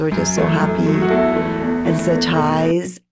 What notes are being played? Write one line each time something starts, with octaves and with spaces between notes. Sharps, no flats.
F#2
E3 A3
F#2
F#3 A3
F#4
E2 E4 A4
E3 A3
E2
E3 A3
E2
B2 A3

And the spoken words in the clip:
were just so happy and such highs.